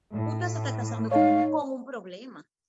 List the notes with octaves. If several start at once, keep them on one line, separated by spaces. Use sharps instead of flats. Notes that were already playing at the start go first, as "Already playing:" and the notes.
A2
D#4 C#5 F5